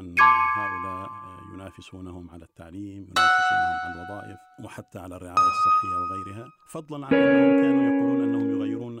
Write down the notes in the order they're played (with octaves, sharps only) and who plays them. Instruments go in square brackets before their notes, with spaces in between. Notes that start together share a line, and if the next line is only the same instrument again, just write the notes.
[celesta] A5 C6 D6 G#6 C#7 D#7
[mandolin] F#5 E6
[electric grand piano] D#6
[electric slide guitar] C#4 A#4 B4 C#5